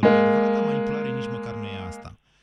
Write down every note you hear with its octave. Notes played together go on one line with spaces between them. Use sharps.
G#3 A#3